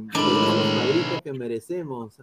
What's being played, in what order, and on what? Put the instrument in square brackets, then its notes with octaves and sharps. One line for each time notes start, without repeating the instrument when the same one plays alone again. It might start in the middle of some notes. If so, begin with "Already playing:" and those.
[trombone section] A2 D#3 G#3 [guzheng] D4 [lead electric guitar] D#4 B4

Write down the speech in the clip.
tenemos los cabritos que merecemos.